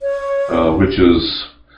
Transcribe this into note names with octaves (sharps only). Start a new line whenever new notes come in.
C#5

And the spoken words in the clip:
uh, which is